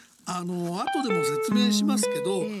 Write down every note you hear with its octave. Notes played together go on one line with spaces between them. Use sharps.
G5
A4
G#3
B4